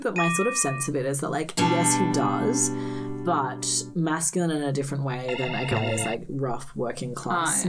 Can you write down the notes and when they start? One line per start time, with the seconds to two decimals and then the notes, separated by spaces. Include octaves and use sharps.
0.16 D6 A#6 D#7
1.57 B2 G3 D4
5.28 F5 A5 A#5
5.71 A2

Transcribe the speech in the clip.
but my sort of sense of it is that like yes he does, but masculine in a different way than again these like rough working class Ah, yeah.